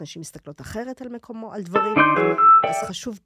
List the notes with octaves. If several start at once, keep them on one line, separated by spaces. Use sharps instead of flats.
A4
D3 D#4 D5 C6 G6
E3 F#3 G#4
E6
A4 D5 E5 G5